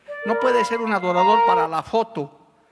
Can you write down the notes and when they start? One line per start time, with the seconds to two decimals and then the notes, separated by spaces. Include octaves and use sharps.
0.08 D5
0.23 A#4
0.38 B5
0.53 F5
0.68 F5
0.84 F5
0.99 F5
1.14 A#5
1.29 A#4
1.44 A#4